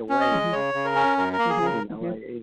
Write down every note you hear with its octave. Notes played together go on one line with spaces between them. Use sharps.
C#4
D#5
G#3
C#3 C#5
C#3
A#4
C#4
F#2 A#4
A#4
A#3
G#4
C#3
A#4